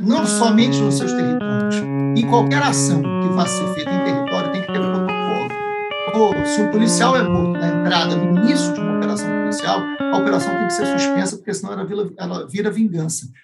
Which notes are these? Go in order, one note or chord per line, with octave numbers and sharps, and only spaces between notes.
G#3
C#3
B3
G#3
C#3
C#3
C#3
F#3
D5
C#4
D5
F#3
G#4
G#4
D5
D4
F3
F3
D4
F3
D4
G#3
D4
D5
C#4
F4
C#4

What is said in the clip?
não somente nos seus territórios. E qualquer ação que vá ser feita em território tem que ter protocolo. Se um policial é morto na entrada, no início de uma operação policial, a operação tem que ser suspensa, porque senão ela vira, ela vira vingança.